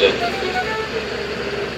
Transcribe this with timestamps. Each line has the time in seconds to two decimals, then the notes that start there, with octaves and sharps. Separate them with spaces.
0.20 F5
0.31 G5
0.42 F#4
0.53 F#5
0.64 A4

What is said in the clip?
Uh,